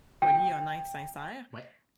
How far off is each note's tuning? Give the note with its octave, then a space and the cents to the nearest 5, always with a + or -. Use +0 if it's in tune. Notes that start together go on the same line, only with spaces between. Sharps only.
G5 +15